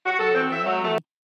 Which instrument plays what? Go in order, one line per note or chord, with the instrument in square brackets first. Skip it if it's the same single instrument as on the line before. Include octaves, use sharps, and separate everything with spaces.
[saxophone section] F#4
A4
C4
E5
F#3
A3